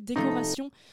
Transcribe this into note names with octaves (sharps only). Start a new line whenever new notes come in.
C3 F3 A3 D#4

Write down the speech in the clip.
décoration